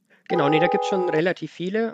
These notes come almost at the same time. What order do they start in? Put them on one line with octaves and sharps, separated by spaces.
G5 B4 G#4 D5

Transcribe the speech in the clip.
Genau, nee, da gibt es schon relativ viele.